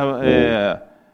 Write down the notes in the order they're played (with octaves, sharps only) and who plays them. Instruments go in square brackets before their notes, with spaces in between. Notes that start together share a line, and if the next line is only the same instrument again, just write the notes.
[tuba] D#2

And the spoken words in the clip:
é,